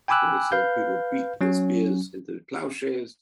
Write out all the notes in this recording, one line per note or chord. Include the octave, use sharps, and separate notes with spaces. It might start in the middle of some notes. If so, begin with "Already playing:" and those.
G5 G#5 B5 D6 E6 F#6
B4 F5 G6
F#3 C#4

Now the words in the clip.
Okay, so people beat their spears into plowshares.